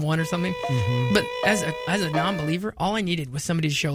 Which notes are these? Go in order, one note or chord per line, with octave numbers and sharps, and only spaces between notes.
B4
F5
G#4 D#5 F#5
D#4 G#4 D5 F5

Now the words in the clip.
one or something. But as a as a non believer, all I needed was somebody to show a